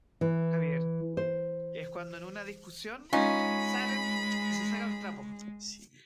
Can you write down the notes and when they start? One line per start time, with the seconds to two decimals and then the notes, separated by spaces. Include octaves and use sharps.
0.21 E3
1.17 C5
3.13 G#3 C#4 D#4 F4 B5